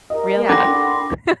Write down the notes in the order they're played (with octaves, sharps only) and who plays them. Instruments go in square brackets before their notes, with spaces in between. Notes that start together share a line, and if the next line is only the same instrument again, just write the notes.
[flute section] G4 A#4 [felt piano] D#5
[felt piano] D4 A4 F#5 [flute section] G5 B5 C6 [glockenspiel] D6 A#6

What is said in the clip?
real yeah. life.